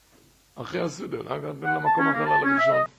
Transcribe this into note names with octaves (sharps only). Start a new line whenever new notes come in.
F#5
A5
C#4
A#3
A5
C#4
E5
D#5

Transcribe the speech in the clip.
אחרי הסדר, הגעתי למקום אחר ללכת לישון.